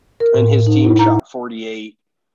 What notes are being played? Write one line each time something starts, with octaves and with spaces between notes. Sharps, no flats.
A#4
A2
D#4
E4
A#5